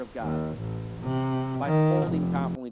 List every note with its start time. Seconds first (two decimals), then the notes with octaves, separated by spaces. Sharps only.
0.20 D#2
0.57 A1
1.02 C3
1.65 D#3
2.07 F1